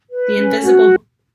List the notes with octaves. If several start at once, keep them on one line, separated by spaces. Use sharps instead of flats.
B4
C#4
F#4